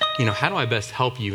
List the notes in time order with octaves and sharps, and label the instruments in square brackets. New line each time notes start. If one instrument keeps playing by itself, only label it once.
[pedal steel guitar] D#5 D#6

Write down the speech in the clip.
you know, how do I best help you?